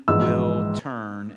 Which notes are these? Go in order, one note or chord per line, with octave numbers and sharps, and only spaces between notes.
A#1 G#2 E3 G#3 E6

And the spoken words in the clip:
will turn